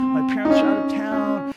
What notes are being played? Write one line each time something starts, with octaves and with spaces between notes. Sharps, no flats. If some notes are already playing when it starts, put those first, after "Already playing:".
Already playing: C4
D#4
C#4
C#4